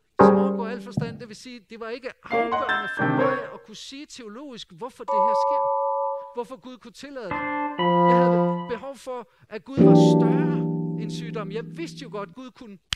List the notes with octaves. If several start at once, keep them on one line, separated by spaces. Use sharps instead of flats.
G3 C#4 G#4 A#4 C5 C#5
A#3 F5 C7
D#5 F#5 C6
E6 G6 A6
C3 D#3 D4 G6
A#4 C5 C#5 C#6
C#5 A5 B5 D6
D4 C5
F3 B5
E3 F#3 A#3 D4 G4